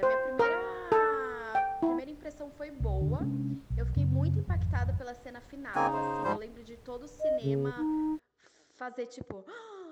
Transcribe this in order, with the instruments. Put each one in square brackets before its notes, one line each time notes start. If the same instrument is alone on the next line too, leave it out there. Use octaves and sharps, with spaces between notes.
[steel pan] C5
A#4
A4
G5
E4
[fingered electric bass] C2
E1 D3
C3 G#3 C#4 D4
B1
F#2 C#3 C4
G#1 F2
[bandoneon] C#3 D#4 [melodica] A#3 C4 G#5
[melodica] C5
[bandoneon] G#2 F3 [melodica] G3 C5
[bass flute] D#5
C#3
D#4